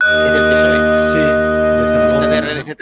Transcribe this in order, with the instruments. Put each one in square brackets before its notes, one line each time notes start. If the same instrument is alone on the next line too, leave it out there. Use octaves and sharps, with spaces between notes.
[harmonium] D#2 D#5 [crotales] F#6